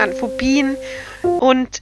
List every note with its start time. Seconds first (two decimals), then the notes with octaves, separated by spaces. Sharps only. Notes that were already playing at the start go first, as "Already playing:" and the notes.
Already playing: C4
1.24 F4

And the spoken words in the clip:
an Phobien und